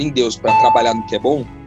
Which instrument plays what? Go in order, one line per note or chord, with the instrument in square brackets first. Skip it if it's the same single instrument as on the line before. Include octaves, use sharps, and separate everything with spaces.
[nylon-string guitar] A5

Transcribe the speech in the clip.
em Deus para trabalhar no que é bom,